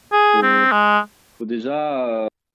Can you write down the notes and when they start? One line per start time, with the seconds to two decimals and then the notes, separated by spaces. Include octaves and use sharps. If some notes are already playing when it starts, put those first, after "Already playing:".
0.12 G#4
0.43 C4
0.72 G#3